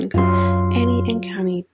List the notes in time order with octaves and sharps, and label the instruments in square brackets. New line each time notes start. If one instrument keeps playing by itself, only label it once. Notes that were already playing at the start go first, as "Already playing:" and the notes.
[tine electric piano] F#2 C6 [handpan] F#3 F4